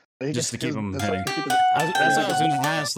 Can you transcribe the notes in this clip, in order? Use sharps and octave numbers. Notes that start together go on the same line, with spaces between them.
F5
G4
F#5
A5
G5
F#5
D5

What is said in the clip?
just to keep him hitting. Keep his, was, that's yeah. what I was going to ask.